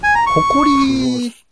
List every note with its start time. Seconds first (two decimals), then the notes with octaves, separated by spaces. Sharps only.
0.03 G#5
0.15 A#5
0.26 C#6